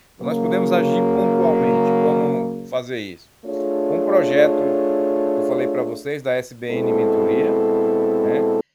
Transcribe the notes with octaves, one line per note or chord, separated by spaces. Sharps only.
C#3 F#3 A#3
A3 D4 F4 G#4 C#5
B2 G#3 C4 E4 A4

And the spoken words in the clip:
Então, nós podemos agir pontualmente. Como fazer isso? Com um projeto que eu falei para vocês da SBN Mentoria, né?